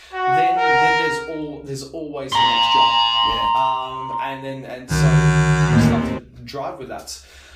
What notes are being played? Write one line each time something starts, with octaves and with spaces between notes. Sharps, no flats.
F#4 F#5
A#4
A#5 C6
C2 F#2 D3 D#3
D#2 A2 C4